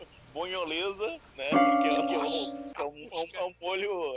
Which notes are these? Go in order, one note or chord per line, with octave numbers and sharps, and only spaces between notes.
C#4 D4 B4 F5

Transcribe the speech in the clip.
bonholeza, né? Que é, que é um, que é um, é um- é um molho.